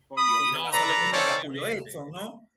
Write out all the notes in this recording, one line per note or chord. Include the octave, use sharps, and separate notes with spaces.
B5 D#6
A4 B4 D5 A#5
C4 C#4 D#4 A4 C#5 D5